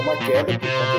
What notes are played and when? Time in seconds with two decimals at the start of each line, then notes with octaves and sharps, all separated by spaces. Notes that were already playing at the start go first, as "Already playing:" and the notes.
Already playing: C5
0.21 A#2
0.34 G#2
0.48 A#2
0.62 C3 C5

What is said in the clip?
uma queda por conta